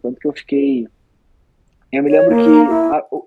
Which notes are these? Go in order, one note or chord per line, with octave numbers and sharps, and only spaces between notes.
C#5
A#3
E4